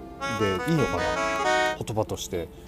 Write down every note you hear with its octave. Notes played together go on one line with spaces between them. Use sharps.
C#4
A3
B3
C#4
B3 D#4
C#4 E4
G#4
D#4 F#4